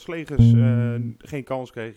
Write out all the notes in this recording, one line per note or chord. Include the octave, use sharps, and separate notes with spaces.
A#2